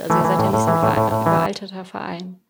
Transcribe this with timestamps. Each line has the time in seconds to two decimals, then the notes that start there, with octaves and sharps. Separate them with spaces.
0.10 E3 A3
0.24 E3
0.39 A2
0.53 A2
0.67 E3
0.83 A2
0.96 A2
1.12 A2
1.26 E3